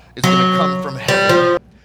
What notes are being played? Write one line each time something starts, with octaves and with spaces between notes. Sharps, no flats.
F#3
G3
F3